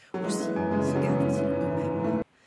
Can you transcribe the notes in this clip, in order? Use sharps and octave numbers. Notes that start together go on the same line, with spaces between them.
F#3
E3 G#3
E3
F#2
C#3 G#3
C#3
F#3
F#2 B3
E3 C#4
E3
G#2
E3
G#2
E3 A3